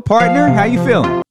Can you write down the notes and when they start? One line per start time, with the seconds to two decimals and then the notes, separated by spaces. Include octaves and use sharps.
0.20 F3 F5
0.48 C3
0.76 F3
1.04 C3 F4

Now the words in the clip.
partner, how you feeling?